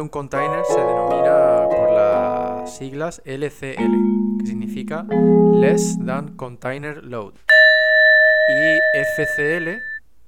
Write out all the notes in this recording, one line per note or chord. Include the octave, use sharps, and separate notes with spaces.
B4 C#5 D5 F#5
F3 A4 G#5 B5
C#4 D#5
B4 C5 D#5 B5
B3 D#6
G#3 A#3 F4
F3 G#3 B3 G#4
D#5 A6